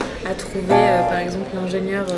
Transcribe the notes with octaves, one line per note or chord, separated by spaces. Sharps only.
B2 D4 F5 G#5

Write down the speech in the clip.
a trouvé par exemple l'ingénieur.